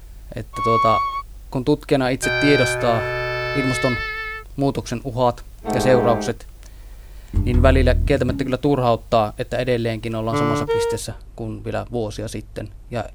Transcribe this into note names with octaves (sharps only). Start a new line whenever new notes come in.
C#6
B2 G5
A4
G#2 G#3 A3 G4 F#5
F1 G2
D#1 E3
F1 D3
F3 C#4
D3
A#4